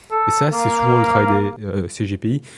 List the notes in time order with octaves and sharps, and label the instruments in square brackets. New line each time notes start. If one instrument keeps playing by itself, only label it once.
[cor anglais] A4
[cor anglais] A#3 [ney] F5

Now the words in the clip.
Et ça, c'est souvent le travail des euh, CGPI